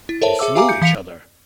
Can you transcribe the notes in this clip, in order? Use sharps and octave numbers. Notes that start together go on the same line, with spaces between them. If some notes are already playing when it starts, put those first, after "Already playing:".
E4
A4 A#4 C5 C#5 E5 A5
G#4 E5 D6 E6
G4 E5 F5 G#5 A#5 D6
G6 C#7
E3 F5 B6 C#7 F7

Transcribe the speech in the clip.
They slew each other.